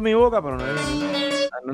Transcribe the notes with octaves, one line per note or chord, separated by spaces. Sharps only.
A2
D4
F#2
C#4
C#5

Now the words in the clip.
mi boca, pero no de mi mente. No